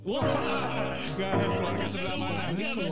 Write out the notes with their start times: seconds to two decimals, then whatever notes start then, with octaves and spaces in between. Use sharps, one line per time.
0.21 C2 D#4 A#4 C#5
1.32 A1 F4 A#4 B5